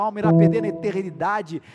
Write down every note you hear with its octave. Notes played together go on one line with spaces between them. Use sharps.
E3